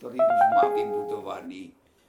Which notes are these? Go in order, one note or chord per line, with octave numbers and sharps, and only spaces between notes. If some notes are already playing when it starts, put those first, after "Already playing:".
E5
F5
G5
F5
G#4